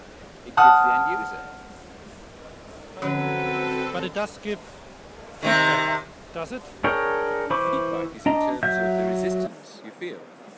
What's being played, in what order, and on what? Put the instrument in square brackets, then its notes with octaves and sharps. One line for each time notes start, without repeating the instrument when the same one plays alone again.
[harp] F#5 A5 D#6 F6
[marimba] D3 F3 C#4 [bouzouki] F#3 [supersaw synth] C4 A4 [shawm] B4
[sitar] C3 D#3
[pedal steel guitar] D4 G#4 A#4 C#5 G5
E3 C5 B5 C#6 D6
D4 D#5 A#5
F#3 E5 G6